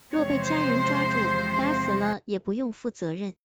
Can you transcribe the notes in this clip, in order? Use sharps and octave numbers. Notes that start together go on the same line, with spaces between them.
E2 C3 F3 G#3 C4 C#5
C5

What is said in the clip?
若被家人抓住，打死了也不用负责任。